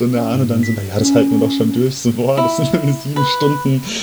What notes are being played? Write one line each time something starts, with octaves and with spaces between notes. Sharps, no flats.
C#4
G#2
G#2
B6
C#4
E4
B4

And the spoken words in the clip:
Und der Arne dann so, naja, das halten wir doch schon durch. So, boah, das sind irgendwie sieben Stunden